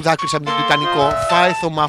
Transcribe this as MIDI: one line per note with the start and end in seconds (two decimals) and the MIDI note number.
0.19 0.37 85
0.46 0.70 58
0.46 0.70 69
0.46 1.08 84
0.82 0.98 65
0.82 0.98 72
0.82 0.98 75
1.00 1.48 46
1.00 1.48 76
1.29 1.63 81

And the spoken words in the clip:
δάκρυσα με τον Τιτανικό. Φάε Θωμά,